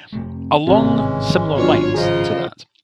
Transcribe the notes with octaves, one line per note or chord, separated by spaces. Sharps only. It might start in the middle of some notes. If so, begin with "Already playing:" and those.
F2 C3 A3
G#1 A2 C3 E3 G#3 C#4
F#3 B3 D4 F4 C#5
C#3 F3 G#4 C5 D#5 F5 A#5 D#6